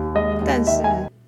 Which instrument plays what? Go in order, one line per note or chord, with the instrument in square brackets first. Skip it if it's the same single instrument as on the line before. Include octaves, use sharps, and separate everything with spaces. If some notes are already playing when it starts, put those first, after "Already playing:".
Already playing: [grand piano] D#2
G#3 D#5
D#2
D#3 E5
G#5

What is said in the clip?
但是